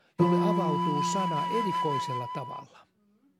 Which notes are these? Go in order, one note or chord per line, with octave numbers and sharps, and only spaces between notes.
F3 B5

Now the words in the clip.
jolle avautuu sana erikoisella tavalla.